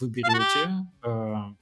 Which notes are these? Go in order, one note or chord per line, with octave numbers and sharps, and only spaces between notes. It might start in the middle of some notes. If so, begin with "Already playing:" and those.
F5
A5
F#4
G4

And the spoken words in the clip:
вы берете. А,